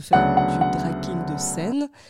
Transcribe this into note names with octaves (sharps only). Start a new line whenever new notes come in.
D2 C#3 F#3 B3 D4 F#5
F#5
F#5